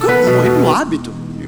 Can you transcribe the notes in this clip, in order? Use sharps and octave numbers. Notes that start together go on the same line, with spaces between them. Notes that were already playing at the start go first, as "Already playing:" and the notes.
Already playing: A4
B3 B4
B2
B2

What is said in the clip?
morri pelo hábito.